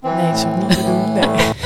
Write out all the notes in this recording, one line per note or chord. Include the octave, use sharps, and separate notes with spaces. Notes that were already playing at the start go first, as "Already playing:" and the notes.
E3 C4
A2
A2
E3
A2
G3
A3
E3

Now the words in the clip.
Nee, dat is ook niet te doen, nee.